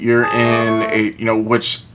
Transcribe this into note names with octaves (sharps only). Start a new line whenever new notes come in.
G#4 A5
A3
D6
C#6
A3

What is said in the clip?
You're in a you know which